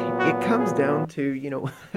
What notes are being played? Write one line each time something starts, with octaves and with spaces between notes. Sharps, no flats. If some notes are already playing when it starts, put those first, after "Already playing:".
Already playing: A#2 F#3 B3
F#4
G#4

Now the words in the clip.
it comes down to, you know,